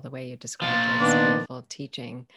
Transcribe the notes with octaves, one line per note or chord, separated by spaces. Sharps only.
A#2 F3 A6
D#3 B3 D4